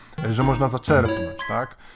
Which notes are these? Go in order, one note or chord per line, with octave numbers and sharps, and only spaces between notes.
D#3
G1 D#4 A#5
F#2 A3
E4 C#5
C6 G#6 B6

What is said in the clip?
że można zaczerpnąć, tak?